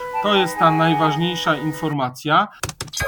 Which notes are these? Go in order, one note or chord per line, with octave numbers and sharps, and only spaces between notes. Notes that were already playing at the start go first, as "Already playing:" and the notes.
Already playing: B4
G5 A5
D#4
G5 A5
G#4 F#5 G#5
D#4
B4
D#4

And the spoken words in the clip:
To jest ta najważniejsza informacja.